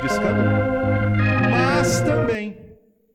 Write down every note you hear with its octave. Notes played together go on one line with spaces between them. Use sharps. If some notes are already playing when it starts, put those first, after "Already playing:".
Already playing: C5 F5
G#3
G#2
C4
C4
G#2
G#2
F5
C4 D#5 G#5
A#2
D#5 G#5
F3
D#5
C5 F5
A#2
A#2 C5 F5
A#2 A#4 D#5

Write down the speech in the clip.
de escândalo, mas também